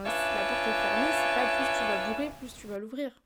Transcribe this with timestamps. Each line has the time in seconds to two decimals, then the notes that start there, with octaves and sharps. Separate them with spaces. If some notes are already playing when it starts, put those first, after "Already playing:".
0.06 C#4 D4 F4 B4 E5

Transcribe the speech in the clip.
La porte est fermée, c'est pas plus tu vas bourrer, plus tu vas l'ouvrir.